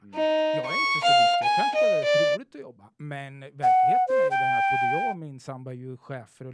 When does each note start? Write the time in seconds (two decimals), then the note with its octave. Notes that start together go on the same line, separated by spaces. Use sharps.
0.14 D#4
0.66 C#6
1.04 F5
1.43 G#5
1.75 D#5
2.04 D5
3.62 F#5
4.07 C5
4.30 G5